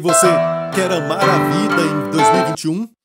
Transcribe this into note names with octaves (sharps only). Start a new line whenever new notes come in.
C5 E5
E2 E3 D5
C3 A3
E2 D3 G3 G4 C5
G2 G3
A2 A3 E4 A4
C4